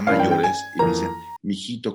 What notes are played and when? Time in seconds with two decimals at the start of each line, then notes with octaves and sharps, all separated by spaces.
0.07 G2 E3 A#3 C#4 F5
0.19 G5
0.31 G5
0.44 G#5
0.79 F2 E3 A#3 A#5